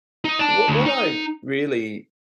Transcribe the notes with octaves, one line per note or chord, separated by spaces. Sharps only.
D#4
D5 A5
D2
D#4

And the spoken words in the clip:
what what I really